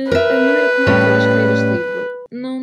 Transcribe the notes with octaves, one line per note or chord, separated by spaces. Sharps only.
A#4 B4 E5
A2 G3 C#4